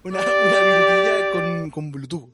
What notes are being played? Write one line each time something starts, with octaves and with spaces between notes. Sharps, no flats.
G4 D5